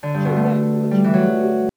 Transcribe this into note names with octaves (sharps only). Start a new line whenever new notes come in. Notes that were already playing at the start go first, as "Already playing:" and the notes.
D3
G2
B2
A3
G3
E3
F#3